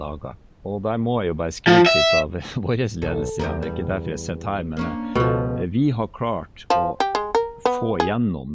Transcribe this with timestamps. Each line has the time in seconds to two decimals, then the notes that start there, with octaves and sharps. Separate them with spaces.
1.67 F3
1.86 E5
3.02 B1 A4
3.39 E2 G4 G#4 A#4
3.62 G3
4.77 A#3 C#4 D4
5.15 C#2 B2 F3 A4
6.70 F3
7.00 G4
7.15 G#3
7.35 A#4
7.65 B3
8.00 G#4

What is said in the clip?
laga. Og der må jeg jo bare skryte litt av vår ledelse igjen, det er ikke derfor jeg sitter her. Men eh, vi har klart å få gjennom